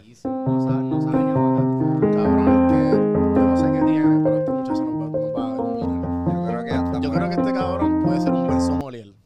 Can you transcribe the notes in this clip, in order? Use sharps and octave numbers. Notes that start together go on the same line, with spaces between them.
C4
C3
C3
D#3
C4
C3
C3
D#3
G#3
F2
C4
D#3
G#3
F2
C4
D#3
D#4
D#3
C5
C4
D#4
D#3
C5
C4
A#3
F2
F2
F3
A#3
F2
F2
F3
C4
F2
D#4
F3
C4
F2